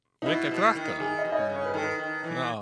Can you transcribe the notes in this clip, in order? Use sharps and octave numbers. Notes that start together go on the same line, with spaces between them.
D#4
B2 E4
B2
D#3
D#3 G#4
D#5
B2
D#5
C#5
C#3
C#5
B4
D#3 A4
B4
D#3
E3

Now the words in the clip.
vekja krakkana. Nei, Já,